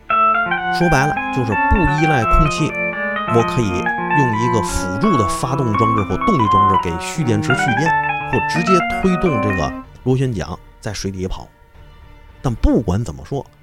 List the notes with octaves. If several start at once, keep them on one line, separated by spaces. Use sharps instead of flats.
A3 E5
F5
F3
G5
F#5
G#3 G5
C4 G#5
C#4 A5
A5
F#3
G5
F3 E5
D#5
A3
D5
G#3 D5
D#5
F3 E5
D#5
A#3 D#5
G#5
F3
A5
F3 B5
C#4
E3 C#6
E3
C4 C#6
D6
E3
C#6
B5
F#3 C6
B5
F#3 A#5
D#3
G3 F5
F#5
G5
G#5
D3 A5
A5
G#5
D3
A5
A#3 D#5
E5
F5
F#3
D#5
C4 D5
D#5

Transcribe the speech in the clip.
说白了就是不依赖空气，我可以用一个辅助的发动装置或动力装置给蓄电池蓄电，或直接推动这个螺旋桨在水底跑。但不管怎么说，